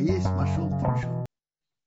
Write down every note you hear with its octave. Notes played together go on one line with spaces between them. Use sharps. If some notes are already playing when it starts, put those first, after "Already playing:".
Already playing: F#3
F#2
F#2
C#3
F#2
C#3
G3
B2 A3
B2 E3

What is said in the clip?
есть машол ты мшол.